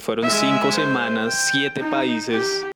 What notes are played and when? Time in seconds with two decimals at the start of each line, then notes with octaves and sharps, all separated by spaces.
0.23 G#3 E5
0.76 C5
1.26 G5
1.79 D#4
2.31 G4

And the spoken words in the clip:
fueron cinco semanas, siete países,